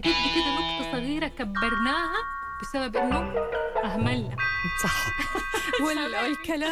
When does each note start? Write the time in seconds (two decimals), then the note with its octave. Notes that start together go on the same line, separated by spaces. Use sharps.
0.05 E3 B4
1.55 C#6 D6 F6 G6 A#6
2.95 G#4 B4 C#5 F#5 A5
3.10 C2 G3 B5 D6 F#6 E7
3.34 A#4 D#5
3.52 A#4 B4 D#5 F#6
3.75 A4 B4 E5 G#5 A5
4.01 G#2 B2
4.38 C#6 D#6 G6 B6 D#7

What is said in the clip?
قد كده نقطة صغيرة كبرناها بسبب إنه أهملنا. صح؟ والكلام